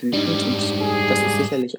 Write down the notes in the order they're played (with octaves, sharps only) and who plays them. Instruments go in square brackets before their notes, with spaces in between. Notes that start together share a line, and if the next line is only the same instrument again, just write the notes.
[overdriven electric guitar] G#2 G3 [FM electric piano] D4 D#4
[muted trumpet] G#4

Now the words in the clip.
wütend? Und das ist sicherlich